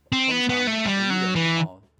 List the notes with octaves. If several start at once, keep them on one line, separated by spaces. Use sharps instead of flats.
C4
B3
B3
A3
G3
F#3
E3